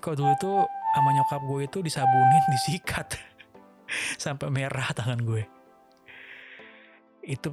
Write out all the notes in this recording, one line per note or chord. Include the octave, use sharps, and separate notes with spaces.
G5
G5
A5
G5